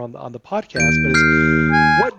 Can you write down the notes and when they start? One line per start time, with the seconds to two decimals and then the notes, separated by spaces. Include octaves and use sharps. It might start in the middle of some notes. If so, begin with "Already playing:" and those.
0.76 D#2 G6 D7
1.14 F6 G6 C7
1.72 G#5